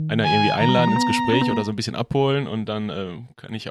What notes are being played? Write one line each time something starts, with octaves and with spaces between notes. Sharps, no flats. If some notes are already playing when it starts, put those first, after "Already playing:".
Already playing: D#3
G#5
D#3 A#5
G3
E3
G3
B3
C#4
B3
A#3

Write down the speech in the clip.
einer irgendwie einladen ins Gespräch oder so ein bisschen abholen und dann äh, kann ich